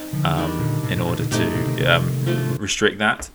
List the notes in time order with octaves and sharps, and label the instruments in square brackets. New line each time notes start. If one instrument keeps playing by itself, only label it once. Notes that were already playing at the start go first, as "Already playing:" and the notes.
Already playing: [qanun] C4 D#4
[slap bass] D3 F3
[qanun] D#3 G3 D4
[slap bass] A#2 D3
A2 C3
G2 A#2
A2 C3
A#2 D3
[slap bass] G2 A#2 [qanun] A3 C4 D#4 G4
[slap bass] G2
A2 C3
C3 D#3
C3 D#3
[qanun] F3 A3 D4 F4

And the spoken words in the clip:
um, in order to um, r- restrict that.